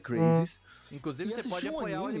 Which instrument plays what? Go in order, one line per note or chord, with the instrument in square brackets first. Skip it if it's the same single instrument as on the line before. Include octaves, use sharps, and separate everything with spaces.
[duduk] E3